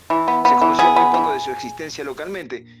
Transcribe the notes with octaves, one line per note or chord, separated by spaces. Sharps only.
E3
B3
B3
E3
B3 G#4
B3
E3